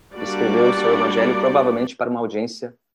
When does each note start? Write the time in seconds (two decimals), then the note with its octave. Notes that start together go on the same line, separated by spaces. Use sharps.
0.15 G3 A#3 D4 F#4 D5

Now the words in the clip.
que escreveu o seu evangelho provavelmente para uma audiência